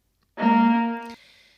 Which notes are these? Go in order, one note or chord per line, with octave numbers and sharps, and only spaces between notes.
A#3